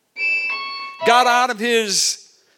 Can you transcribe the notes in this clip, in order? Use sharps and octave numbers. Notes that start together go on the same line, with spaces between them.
D7 E7
C#6
E5 B5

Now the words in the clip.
God, out of his